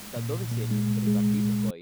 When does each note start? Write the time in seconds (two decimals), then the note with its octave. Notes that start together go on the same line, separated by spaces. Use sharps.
0.16 A#2
0.33 C2
0.52 A#2
0.71 G#3
0.89 C2
1.06 G#3
1.25 C2
1.44 A#2